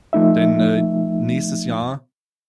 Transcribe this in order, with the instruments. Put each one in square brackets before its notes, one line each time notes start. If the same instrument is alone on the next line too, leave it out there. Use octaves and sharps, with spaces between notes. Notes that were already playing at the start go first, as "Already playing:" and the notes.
[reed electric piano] F3 A3 D#4 E5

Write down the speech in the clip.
Denn äh, nächstes Jahr